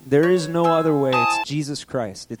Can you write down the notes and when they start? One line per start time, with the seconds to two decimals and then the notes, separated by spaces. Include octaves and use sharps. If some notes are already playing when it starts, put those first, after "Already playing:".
0.23 C#5
0.64 C5 G#5 E6
1.13 E4 C5 G#5 A5 D#6